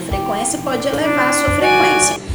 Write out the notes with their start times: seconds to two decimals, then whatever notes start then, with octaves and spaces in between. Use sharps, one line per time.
0.11 G4
0.66 D4
1.01 D4
1.61 F#4 D5 G#5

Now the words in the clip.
frequência, pode elevar a sua frequência.